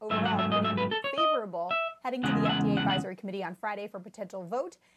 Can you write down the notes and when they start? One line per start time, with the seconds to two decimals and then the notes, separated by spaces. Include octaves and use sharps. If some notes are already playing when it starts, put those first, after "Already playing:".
0.11 G#2 F#3 A3 E5
0.25 F#5
0.39 E5
0.52 D#5
0.64 E5
0.77 B4
0.91 A4
1.04 C#5
1.18 D#5
1.71 E5
2.23 E2 C#3 G#3 F#5
2.45 E5
2.49 F#5
2.77 F#5
2.90 F#5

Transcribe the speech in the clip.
Overall, pretty favorable. Heading to the FDA Advisory Committee on Friday for potential vote.